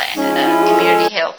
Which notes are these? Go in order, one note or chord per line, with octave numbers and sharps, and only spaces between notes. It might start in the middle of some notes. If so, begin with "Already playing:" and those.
F3 G#3 C#4 D#4
E4
G#4
A4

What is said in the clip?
uh, community health